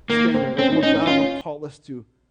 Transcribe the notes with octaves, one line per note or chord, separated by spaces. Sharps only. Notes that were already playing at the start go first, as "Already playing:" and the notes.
D#3 A#3
C4
C4 C#4
D#4
C#4 D#4
D#4
C#4 F4